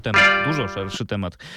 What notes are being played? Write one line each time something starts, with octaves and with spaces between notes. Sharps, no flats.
G3 F4 D5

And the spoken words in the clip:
temat, dużo szerszy temat.